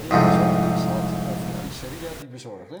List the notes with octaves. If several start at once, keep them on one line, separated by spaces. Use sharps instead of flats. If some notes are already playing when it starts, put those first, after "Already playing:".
C2 F2 G#2 C3